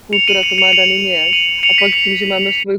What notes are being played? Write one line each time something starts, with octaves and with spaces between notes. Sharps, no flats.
C#7 F7
D#7 F#7
C#7 F7
C#7 F7
C#7 F7
D#7 F#7
C#7 F7
B6 D#7
C#7 F7